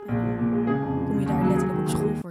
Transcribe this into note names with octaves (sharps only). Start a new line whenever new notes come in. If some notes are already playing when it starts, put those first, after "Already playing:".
Already playing: G#4
A#1
F3
A#2
G#3
C#3 G#4
F2
F3
C#3
D#2
F#3
G#3 G#4
D#3
D#2
G#3